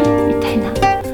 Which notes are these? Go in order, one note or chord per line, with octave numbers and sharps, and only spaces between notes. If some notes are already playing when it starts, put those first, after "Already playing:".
Already playing: A#3 D4
G4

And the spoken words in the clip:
みたいな。